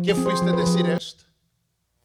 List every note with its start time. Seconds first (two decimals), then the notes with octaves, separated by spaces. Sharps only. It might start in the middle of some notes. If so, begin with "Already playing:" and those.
Already playing: F3
0.09 G#4
0.17 C4
0.26 C5
0.42 F3
0.53 B4
0.59 G#4
0.66 F3
0.75 G4